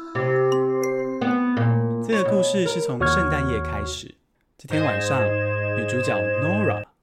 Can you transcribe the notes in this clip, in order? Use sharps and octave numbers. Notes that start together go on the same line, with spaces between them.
C3
B3
A#2
C#5
B2
A#4
D#2 F#4 C#5 C#6 F6 G#6
G#2 C5 D#5 G#6 E7